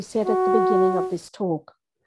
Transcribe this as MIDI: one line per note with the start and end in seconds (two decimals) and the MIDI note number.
0.24 1.10 66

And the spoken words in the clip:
said at the beginning of this talk,